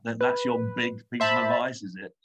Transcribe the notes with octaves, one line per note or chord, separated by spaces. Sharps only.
B4
C5 E5 A5 B5